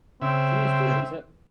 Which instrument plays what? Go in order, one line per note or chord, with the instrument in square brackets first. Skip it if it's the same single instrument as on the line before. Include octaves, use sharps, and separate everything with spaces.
[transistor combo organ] C#3 E5 [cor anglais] C4